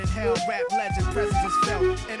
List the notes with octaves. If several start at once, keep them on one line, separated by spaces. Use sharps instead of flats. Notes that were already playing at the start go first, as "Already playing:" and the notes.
A#4
F5
B4
G5
G5
F#4
G#4
G5
D#6
G#4
F#4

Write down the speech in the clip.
and hell, rap legend, presence is felt. And